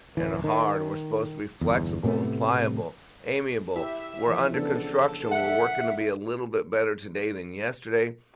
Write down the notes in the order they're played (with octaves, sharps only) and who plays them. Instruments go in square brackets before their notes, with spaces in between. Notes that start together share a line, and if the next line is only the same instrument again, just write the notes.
[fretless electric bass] D1 E3
D#3
G1 E2
A2 C3 A3 B3
[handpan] E4 G4 [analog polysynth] E5
[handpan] E3 F3
[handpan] C#3 B3 D4 [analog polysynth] A4
[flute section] E5 [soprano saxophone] F#5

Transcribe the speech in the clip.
and hard. We're supposed to be flexible and pliable, amiable. We're under construction. We're working to be a little bit better today than yesterday,